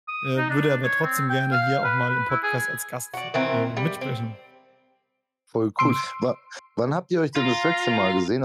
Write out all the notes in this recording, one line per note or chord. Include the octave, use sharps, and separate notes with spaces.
D#6
D#4
D4
C#5
C4
G5
F5
B4
B4
E4
G#4
F#4 D5
D#3 E3 C4 A#4
G3
C4
C6 E6 D7
F4 A#5